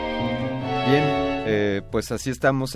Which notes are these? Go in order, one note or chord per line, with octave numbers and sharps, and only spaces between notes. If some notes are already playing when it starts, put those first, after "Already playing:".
Already playing: A#3 D#4 G4 C5
B2
C3
C3 F#4 A4 C#5 E5
D3
C#3
D#3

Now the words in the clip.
Bien, eh, pues así estamos.